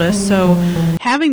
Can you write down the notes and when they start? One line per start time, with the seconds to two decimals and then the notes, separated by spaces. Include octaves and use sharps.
0.09 G#3
0.16 G3
0.46 F3
0.76 E3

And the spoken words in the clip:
us so having